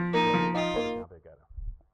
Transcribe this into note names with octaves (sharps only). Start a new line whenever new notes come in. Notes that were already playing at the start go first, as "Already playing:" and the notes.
Already playing: F3
A#3 D#4
F3
D#4 F4
A#3